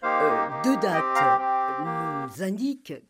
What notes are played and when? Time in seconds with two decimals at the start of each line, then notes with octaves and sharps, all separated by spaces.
0.03 A#3 D#4 G4 C5 F5
0.48 A#3 D#4 G4
0.93 G4 D#5 G5
0.96 C4
1.15 F5 A#5
1.38 C4 G4
1.84 A#3 G4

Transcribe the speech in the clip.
euh, deux dates nous indiquent